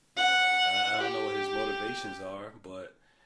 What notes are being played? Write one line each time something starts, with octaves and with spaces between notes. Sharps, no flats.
F#5
G4